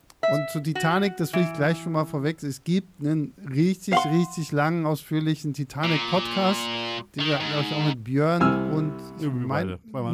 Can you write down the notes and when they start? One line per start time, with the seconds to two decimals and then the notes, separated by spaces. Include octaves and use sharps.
0.23 E5
0.75 F#4
1.33 E3
3.93 F5 F#5 C6
5.83 A#2
7.20 D#3
7.40 G#2
8.40 C2 C3 G#5 E6 F6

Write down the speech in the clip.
Und zu Titanic, das will ich gleich schon mal vorweg. Es gibt einen richtig, richtig langen, ausführlichen Titanic-Podcast, den wir, glaube ich, auch mit Björn und ich nur wir mein, beide.